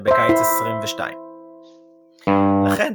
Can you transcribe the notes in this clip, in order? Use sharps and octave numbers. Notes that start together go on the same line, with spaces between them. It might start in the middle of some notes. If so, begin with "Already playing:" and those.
C5 E5
E4
G2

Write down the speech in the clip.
בקיץ 22. לכן